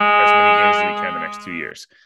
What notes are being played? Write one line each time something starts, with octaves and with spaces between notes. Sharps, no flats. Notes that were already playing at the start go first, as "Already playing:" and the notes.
Already playing: G#3